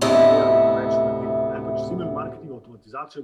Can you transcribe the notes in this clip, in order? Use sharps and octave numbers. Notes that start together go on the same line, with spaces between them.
D2 A2 C3 B3 E4 D#5